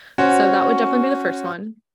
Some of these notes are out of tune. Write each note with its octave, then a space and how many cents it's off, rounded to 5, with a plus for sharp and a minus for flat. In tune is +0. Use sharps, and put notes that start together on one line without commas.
C#4 +0 F#4 +0 C5 +0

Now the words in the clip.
So that would definitely be the first one.